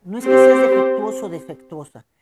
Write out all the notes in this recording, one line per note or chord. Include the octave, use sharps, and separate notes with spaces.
C4 G4 C5